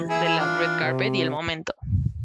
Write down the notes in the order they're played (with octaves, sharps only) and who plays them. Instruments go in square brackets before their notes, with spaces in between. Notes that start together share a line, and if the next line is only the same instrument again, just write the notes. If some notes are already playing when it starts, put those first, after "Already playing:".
Already playing: [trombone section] E3
[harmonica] E4 G#4
E4 G#4
D4 F4
[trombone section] C3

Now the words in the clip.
de la red carpet y el momento.